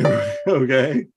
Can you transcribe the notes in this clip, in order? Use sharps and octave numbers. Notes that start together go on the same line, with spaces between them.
D5